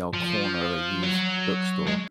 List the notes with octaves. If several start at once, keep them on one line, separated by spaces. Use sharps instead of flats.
F3
F#3
G#3